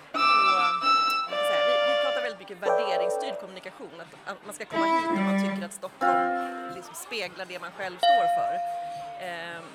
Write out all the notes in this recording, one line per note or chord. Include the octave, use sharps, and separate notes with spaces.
D6 E6
E6
D5 F5
A4 B4 C#5 D5 E5 G5
E4
G3
C4 F4
F5